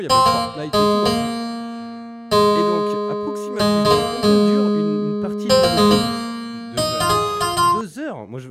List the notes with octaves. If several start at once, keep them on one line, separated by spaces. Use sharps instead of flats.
C4
A#3
G#3
A#3
G#3
G#3
G#3
A#3
G#3
C4
A#3
G#3
A#3
D#4
F4
G#4
F4
F4